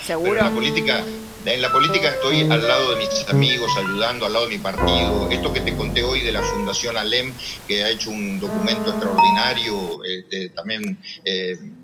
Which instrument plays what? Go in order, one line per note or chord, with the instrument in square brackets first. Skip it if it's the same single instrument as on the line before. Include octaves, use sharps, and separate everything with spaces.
[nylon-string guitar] A3
[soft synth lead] E6
G3
C5
D#3
D5
C#5
C#3
A6
B5
F6
[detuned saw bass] B1 [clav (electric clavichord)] F2 F4 B4
[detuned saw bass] G1
[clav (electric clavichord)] A#4 B4
[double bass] G#3 A3
[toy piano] A#5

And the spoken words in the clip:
¿Seguro? Pero en la política, en la política estoy al lado de mis amigos, ayudando, al lado de mi partido. Esto que te conté hoy de la Fundación ALEM, que ha hecho un documento extraordinario, este, también eh,